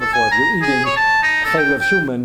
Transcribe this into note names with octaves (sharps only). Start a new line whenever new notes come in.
A4
G#5
A#5
G#4
C#5
A5
D#4
A4
G5
G5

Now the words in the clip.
before. If you're eating Chaylev Shuman,